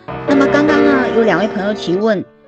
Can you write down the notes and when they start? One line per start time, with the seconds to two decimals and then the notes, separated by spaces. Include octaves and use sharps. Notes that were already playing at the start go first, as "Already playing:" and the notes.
0.08 C2
0.28 C3 G3 A#3 D4
0.48 C2
0.68 C3 G3 A#3 D4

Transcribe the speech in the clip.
那么刚刚呢，有两位朋友提问，